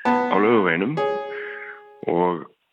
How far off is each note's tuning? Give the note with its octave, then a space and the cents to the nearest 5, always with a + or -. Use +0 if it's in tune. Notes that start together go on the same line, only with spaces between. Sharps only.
B3 +0 A5 +20
G#4 +0 C#5 +0